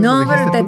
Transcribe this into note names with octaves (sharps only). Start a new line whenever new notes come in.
F3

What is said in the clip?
No, ¿lo pero te tú?